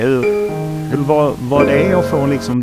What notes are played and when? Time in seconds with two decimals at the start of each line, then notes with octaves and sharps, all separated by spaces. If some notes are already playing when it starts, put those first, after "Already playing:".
0.22 G#3 G#4 D7
0.49 D#3
1.55 F#1 G#3 E4 C5 D7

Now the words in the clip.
Hur, hur var, var det att få liksom